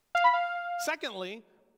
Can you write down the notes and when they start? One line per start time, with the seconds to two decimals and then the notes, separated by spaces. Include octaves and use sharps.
0.15 F5
0.24 B5
0.33 F5